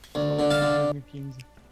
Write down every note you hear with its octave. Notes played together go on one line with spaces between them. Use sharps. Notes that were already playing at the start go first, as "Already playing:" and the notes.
D2
D3
F5 A5
D3